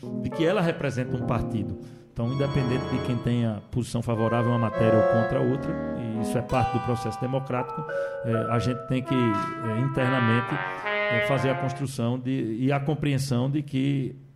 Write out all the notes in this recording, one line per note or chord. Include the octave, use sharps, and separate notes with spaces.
B2 G#3
A4 C#5 D5
F#6
E2 C3
A#2 D3 D#3 C4
F2 D3 F#3 G#3 E4 C#6
C5
F3 F#3 C#5 E5
D#2 C#4
G#3 B3
G4 B4
A#4 G#5 A5
A4 C5 C#5
A#4 C5 E5
E4
E4
G3
F#2
G#3
F3